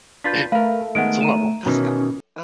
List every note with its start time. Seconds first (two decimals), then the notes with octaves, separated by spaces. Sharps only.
0.24 D4 F4 B4 G6 A6 B6
0.52 A3 A#4 B4 F5
0.95 D#3 G#3 B3 F#5 D7
1.21 A#5 D#7 E7
1.66 B2 D#3 E3 C#4